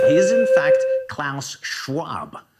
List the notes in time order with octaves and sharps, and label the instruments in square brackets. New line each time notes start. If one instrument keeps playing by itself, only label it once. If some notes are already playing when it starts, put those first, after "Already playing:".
Already playing: [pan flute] C5